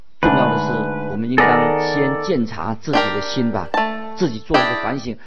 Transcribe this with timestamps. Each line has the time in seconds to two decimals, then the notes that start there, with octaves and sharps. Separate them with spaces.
0.23 D2 G#2 D4 B4
1.38 D#3 B3 G#4 A4 D5 A#5
2.93 D4 G4 A#4
3.74 A3 A5
4.54 D4 E4 G4 G#4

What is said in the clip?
重要的是，我们应当先检查自己的心吧。自己做一个反省。